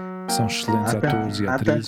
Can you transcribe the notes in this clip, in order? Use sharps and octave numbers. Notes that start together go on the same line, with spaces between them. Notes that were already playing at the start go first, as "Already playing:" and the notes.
Already playing: F#3
A#3 G5
A#3 A#5
B1 F#5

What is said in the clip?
que são excelentes há atores tanto, e atrizes.